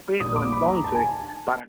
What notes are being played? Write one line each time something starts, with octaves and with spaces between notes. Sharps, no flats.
A#1 A#2 G3 D#6
D6
B5
A#5
A5
G#5
A5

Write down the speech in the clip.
peso entonces para